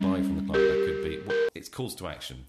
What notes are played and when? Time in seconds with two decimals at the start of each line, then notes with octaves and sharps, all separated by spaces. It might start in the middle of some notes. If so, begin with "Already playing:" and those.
Already playing: G3 C#4
0.54 G4 A#4
1.30 A#4